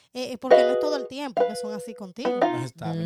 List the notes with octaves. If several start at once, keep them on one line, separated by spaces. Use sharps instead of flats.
F#4 G#4 B4 D#5 F5
B4 F5
B3
D#4 F4 F5